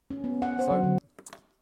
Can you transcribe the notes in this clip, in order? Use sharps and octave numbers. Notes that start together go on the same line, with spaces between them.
C#4
B3
F#5
C5
F#3
D3